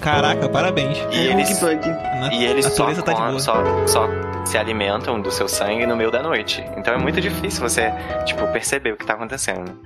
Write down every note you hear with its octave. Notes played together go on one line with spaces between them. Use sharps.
A2 E3 G#3 C#5
D#5
C#5
D#5
D#5
F#5
E5
E5
F#5
E5
G#4
F#2 C#3 F#3 B4
A4
G#4
A4
B4
D#5
E5
E2 D#3 F#3
F#5
D#5
D#5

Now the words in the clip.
Caraca, parabéns. tinham. E é eles, bug. A e eles só, natureza tá de boa. só, só se alimentam do seu sangue no meio da noite. Então é muito difícil você, tipo, perceber o que tá acontecendo.